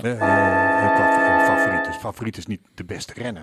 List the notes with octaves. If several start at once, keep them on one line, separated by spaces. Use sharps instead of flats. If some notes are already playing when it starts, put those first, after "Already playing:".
G#2 E3 C#4 D#5 A5